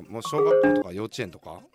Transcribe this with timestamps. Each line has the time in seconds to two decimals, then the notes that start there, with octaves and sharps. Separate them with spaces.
0.25 C#6
0.38 G#4
0.51 C5
0.63 D4